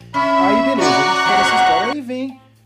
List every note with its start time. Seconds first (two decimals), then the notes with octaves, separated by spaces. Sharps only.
0.14 C#4 E5 B5
0.78 C#4 F#4 D5 A#5 C#6 F#6
1.26 F2 G#2 B2 F#5